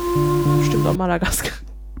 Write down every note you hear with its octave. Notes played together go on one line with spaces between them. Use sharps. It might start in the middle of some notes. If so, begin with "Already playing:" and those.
Already playing: F4
D3
D3
D3